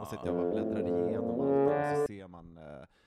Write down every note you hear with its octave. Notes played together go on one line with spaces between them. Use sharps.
F2
A2
F2
A#2
C#3
D3